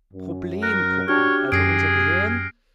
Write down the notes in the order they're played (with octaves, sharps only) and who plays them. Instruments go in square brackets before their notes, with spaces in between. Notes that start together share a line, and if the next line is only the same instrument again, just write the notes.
[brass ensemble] F#2
[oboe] A#4 [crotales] F#6
[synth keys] D4 F#4 [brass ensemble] G4 [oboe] C#5 [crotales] F6
[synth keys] F#2 C#4 [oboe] G#4 [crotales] A#6 C7 D7